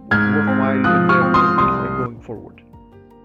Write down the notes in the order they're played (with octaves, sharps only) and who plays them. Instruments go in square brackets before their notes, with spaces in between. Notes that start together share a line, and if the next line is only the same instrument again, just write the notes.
[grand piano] G#2 [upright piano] F6 G#6
[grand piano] C4
[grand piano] F3 [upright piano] D#6 F#6
[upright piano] C#6 F6
[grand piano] C4
[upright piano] C6 D#6
[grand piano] C2 [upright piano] C6 D#6